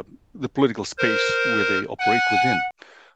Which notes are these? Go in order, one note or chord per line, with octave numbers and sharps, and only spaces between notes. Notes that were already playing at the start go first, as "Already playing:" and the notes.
A#4 C5
F#5 G#5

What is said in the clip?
the political space where they operate within